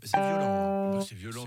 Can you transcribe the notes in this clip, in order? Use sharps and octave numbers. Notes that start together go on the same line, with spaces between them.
G3 G5